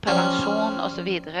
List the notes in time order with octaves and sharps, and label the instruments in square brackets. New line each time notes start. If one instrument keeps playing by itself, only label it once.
[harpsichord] F3 G3 C#4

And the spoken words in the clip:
prevensjon osv.